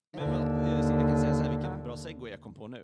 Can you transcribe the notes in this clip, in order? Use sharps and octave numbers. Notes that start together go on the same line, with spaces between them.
D#2 D3